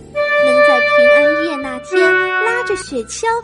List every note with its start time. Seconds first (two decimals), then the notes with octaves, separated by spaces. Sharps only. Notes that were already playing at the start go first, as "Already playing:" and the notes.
0.16 D5
1.92 F#4